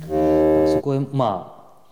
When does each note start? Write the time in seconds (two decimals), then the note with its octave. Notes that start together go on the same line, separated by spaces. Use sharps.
0.05 D#2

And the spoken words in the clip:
だからそこへま